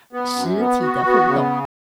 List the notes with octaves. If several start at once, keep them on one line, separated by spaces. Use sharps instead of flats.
B3
F#2
B3
F#4
B3
C#3